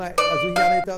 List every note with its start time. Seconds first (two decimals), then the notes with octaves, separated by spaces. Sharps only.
0.18 D5
0.56 F5